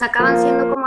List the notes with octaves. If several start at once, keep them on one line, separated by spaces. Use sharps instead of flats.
F3 A#3 F4